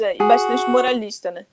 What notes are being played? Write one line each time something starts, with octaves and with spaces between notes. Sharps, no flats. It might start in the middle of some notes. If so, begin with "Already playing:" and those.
F#4 G#4